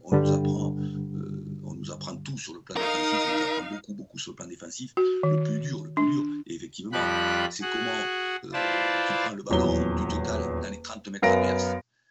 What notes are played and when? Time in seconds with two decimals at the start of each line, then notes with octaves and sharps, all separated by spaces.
0.12 G2 D3 G3
2.77 D#4 A#4 F5
4.97 F#4
5.23 D#3
5.97 D4
6.92 F2 F3 G3 B5 F#6
7.61 F#4 G#4 F#5
8.53 E4 F4 B4 C5 D5 A5
9.50 D#1 E2 F#3 G7
11.22 F#2 B3 A#4 F5 A#6 D7